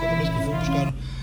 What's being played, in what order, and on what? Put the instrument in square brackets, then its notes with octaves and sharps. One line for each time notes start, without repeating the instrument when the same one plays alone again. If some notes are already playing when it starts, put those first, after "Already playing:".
Already playing: [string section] E4
[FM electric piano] E3
C#4
C#4
[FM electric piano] E3 [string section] F4
[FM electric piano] C#4